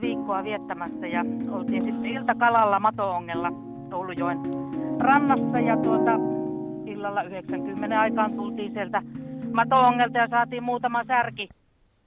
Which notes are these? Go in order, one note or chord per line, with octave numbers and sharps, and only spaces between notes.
A3 C#4 F4
C3
A#3 C4 D#4
A#3 C#4
A#2
C4
A3 A#3 C#4
C3
A#2
A#2
A#3 C#4 F4
C#3
C#3 C#4 F4
C#4 F4
C#3
C4 D#4
D#3 A#3 C#4
A#3 C#4
D#3
C4 D#4
A3 D#4 F#4
C3
A#3
C#3
A#3 C#4 F4
C4 D#4
C3
A#3
A#3
C#3
D#3 C4
A#3
D#3
C4
A#3
D#3
A3
C3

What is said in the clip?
viikkoa viettämässä ja oltiin sitten iltakalalla Matoongella Oulujoen rannassa ja tuota illalla 90 aikaan tultiin sieltä Matoongelta ja saatiin muutama särki,